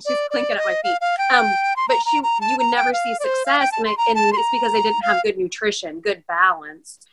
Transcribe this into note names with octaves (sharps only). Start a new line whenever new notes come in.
D5
D5
D#5
F5
F5
G5
C6
A#5
A#5
A#5
A5
A#5
G5
F5
D5
C5
F5
G5
A5
C6
A#5
A5
C6
A#5
F5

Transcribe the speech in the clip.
She's clinking at my feet. Um but she you would never see success. And I, and it's because they didn't have good nutrition good balance.